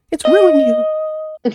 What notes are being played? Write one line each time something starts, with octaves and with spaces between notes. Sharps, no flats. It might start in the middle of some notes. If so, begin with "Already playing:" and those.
D#5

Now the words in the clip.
It's ruined you.